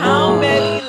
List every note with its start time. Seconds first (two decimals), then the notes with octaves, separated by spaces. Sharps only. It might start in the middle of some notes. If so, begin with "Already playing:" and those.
0.04 G#2 G#4 C#5
0.16 G#4 C#5
0.27 G#2 E4 G#4
0.50 G#3 B4 E5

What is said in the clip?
how oh, many